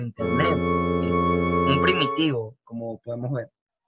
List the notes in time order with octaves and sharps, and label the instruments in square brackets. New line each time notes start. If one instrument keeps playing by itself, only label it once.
[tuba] F2 [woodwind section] C#3 A4 C#6